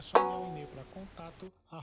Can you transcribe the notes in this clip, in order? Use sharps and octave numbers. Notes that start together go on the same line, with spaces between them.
F#3 B3 C#4